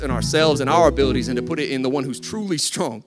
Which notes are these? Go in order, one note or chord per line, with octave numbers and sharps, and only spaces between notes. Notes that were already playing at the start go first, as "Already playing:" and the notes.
Already playing: A1
A2 E3 A3
C#3
E3 A3 D#4 A4
B2
A3 E4 B4
B1
A2 G#3 D#4 G#4
E3
B3 F#4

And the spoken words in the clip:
in ourselves and our abilities and to put it in the one who's truly strong